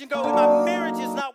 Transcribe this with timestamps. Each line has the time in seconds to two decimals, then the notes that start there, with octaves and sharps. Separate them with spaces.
0.14 A#3
0.24 D3
0.33 F#3
0.43 D#4